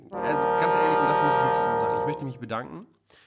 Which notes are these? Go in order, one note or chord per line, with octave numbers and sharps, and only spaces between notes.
A#1 D#2 F3 G3 A#4